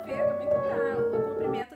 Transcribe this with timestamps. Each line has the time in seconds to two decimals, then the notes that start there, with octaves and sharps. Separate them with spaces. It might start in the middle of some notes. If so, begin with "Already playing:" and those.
Already playing: E5
0.09 C#5
0.19 D5
0.46 D5
0.51 C#5
0.66 C#5
0.71 A#4
0.92 A#4
1.13 A4
1.37 A4
1.44 G4